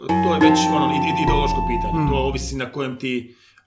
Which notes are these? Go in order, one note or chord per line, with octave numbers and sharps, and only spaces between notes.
F#2 E4 G#5
F#2 F3 C4 D#4 A5
E1 F4
B1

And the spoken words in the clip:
to je već ono ideološko pitanje, mm. to ovisi na kojem ti uh,